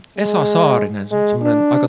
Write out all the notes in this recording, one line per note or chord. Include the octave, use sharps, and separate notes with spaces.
G#3
G#3
D4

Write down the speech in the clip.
Esa Saarinen, semmoinen aika